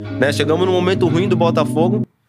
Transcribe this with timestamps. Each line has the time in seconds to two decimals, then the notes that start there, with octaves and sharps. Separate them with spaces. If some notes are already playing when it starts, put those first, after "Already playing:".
Already playing: G#2
0.10 C#4
0.27 G#2
0.44 G#4
0.61 F#3
0.78 G#2
0.95 B2
1.12 A3
1.29 B2
1.46 D4
1.62 A3
1.79 B2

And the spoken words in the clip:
Né? Chegamos no momento ruim do Botafogo,